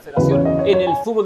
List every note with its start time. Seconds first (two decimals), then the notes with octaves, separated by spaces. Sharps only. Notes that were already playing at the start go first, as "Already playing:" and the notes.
0.17 E2 C#3 F#3 B4
0.31 C#5
0.45 D#5
0.59 C#5
0.73 C#5
0.87 G#5